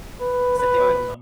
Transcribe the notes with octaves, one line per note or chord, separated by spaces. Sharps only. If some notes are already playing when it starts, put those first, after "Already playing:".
B4
B4